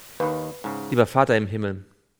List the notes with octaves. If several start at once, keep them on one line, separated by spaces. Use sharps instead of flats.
D#2 D#3 B4
G#2 C#3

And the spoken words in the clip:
Lieber Vater im Himmel,